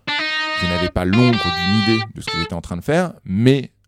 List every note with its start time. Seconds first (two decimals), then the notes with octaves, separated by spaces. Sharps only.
0.09 D4
0.19 D#4
1.14 F4
1.33 G4
2.28 A4